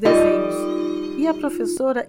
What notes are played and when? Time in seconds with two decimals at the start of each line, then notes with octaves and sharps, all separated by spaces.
0.05 G3 D#4 F4 D#5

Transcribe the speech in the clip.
desenhos e a professora